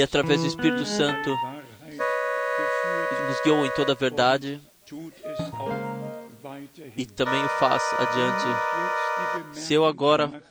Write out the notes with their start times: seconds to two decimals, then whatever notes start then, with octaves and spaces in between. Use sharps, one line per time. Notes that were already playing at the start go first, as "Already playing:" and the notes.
0.23 E3
0.59 B3
0.84 G#3
1.09 A4
1.29 A#5
1.99 B4 C#5 D#5
5.23 D#5
5.39 E3 C#4 D4
5.52 A2 A#5
5.66 C#3 G#3 A#3 C5 F5
5.82 A#5
6.01 D#5
7.26 A#4 B4 D5 D#5